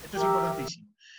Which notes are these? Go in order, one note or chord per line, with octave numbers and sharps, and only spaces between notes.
G4 A#4 E5